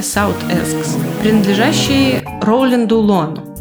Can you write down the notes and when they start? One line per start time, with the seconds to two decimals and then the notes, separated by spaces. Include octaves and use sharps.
0.18 D#3 A#3 D#4 A#4
0.79 C#3 E3 G#3 B3
1.40 B2 G#3 C#4 F#4 B4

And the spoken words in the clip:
Саут-Эск, принадлежащей Роуленду Лоану.